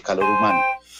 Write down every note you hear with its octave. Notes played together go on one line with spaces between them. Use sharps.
C5 G#5
G#5
G5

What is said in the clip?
calor humano